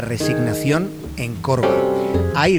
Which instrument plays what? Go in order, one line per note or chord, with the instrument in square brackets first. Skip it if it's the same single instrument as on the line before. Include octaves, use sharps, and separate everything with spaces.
[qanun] D#3 G#4
[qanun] C3 F#4 A4 [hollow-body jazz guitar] G3 C#4 G4
[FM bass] F2 [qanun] G#4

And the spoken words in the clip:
resignación encorva. Hay